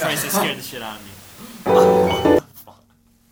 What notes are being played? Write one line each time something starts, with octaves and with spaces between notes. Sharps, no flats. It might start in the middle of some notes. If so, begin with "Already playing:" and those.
A1 F#2 G4 A4 B4
C#7 F#7
D4 D#4 F4 G#4 A4 B4